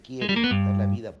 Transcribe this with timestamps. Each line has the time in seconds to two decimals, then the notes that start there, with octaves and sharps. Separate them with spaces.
0.22 G#3
0.29 G3
0.36 A#3
0.44 B3
0.51 G2